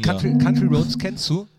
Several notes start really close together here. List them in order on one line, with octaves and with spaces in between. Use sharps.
D3 A#3 B3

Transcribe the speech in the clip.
Country, Country Roads kennst du?